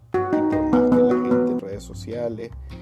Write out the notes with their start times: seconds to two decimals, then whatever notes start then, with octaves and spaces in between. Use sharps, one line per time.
0.14 F#4
0.33 D#4
0.52 D#4
0.73 B3
0.92 B3
1.11 F#4
1.31 B3